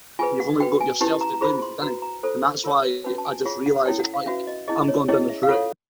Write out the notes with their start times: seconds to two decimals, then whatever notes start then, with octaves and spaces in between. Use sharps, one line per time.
0.19 F4 G#4 B4 G#5
0.40 F#5
0.60 F#4 B4 G5
0.81 G#5
1.01 C#4 E4 G4 B4 A5
1.21 A#5
1.34 A#5
1.41 F4 G#4 C5 B5
1.62 C6
1.82 F#4 B4 A#5
2.02 A#5
2.23 F4 A4 C5
2.64 F4 A#4 C#5
3.04 C#4 F#4 B4 A5
3.18 A5
3.25 G#5
3.45 F4 G#4 C#5 F#5
3.66 F#5
3.86 C#4 E4 A4 C#5 G5
4.00 F#5
4.14 F5
4.26 C#4 F#4 B4 E5
4.47 D#5
4.68 C#4 E4 G#4 D#5
4.88 C#5
5.08 C#4 E4 G#4 C#5 D#5
5.29 E5
5.43 F5
5.49 F4 A4 C#5 F#5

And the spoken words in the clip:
You've only got yourself to blame if you didn't. And that's why I just realised it's like, I'm going down this route